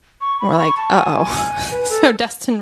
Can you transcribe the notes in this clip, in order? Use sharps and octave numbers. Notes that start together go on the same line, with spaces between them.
C#6
B5
B5
C#6
A5
G#5
G#5
B4
A4